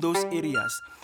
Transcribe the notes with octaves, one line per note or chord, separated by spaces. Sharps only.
G3
F6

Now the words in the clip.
those areas.